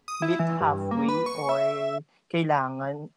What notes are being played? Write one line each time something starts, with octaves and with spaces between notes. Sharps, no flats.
D#6
E4
E3
G2
A#3
B4
C#6
E5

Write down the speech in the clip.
meet halfway or kailangan